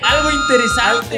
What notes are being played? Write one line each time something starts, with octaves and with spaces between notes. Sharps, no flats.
D#6 F6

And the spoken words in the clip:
Algo interesante.